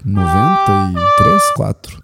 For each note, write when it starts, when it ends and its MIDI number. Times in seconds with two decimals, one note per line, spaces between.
0.16 0.83 67
0.96 1.53 74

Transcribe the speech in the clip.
93, 4?